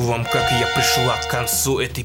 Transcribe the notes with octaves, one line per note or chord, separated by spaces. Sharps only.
A#4 F5 F#5